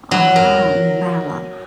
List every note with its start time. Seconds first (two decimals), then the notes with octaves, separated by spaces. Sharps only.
0.11 F#3
0.36 A#4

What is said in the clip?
哦，明白了。